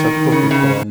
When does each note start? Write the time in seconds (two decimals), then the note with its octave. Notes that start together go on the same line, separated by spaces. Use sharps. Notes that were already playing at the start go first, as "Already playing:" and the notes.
Already playing: D#3
0.32 C#3
0.51 C#3